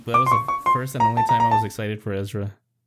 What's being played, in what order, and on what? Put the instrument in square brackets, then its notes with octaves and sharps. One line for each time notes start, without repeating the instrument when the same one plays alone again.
[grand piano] D6
C6
C#6
C#6
C6
A#5
A5
A#5
A#5
A5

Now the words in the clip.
That was the first and only time I was excited for Ezra.